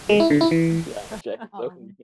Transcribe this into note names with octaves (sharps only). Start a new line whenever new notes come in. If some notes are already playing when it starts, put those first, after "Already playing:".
G#3
E4
D3
E4
E3